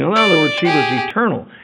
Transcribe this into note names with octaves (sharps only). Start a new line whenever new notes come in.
D5
G4 G#4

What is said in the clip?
In other words, he was eternal.